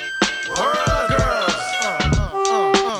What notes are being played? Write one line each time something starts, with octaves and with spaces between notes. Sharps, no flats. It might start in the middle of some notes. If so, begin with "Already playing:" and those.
G6
E5
F6
F#5
G4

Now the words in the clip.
world of girls.